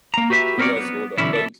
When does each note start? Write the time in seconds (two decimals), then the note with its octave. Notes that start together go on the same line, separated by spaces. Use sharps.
0.14 A#3 A#5
0.30 F#4 G4 B4 D#5 E5
0.58 B3 C4 A#4 B4 C#5 D5
0.76 B3
1.18 B1 D3 E3 C#4 E4
1.33 A4 D5 E5